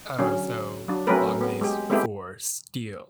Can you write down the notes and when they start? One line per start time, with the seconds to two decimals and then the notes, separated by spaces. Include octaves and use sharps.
0.19 D3 F#3 C#4
0.88 F#3 D4
1.07 F#3 A3 C4 C#4 A#4 B4
1.41 B3
1.61 G#3 G4
1.90 G#3 A3 B3 C4 E4 G4